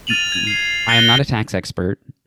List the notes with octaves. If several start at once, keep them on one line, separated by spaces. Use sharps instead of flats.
F6 A6 D#7 F7 F#7
G#6
G#6 C7
F#6 A6 A#6 C#7 D#7 G7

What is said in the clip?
I am not a tax expert,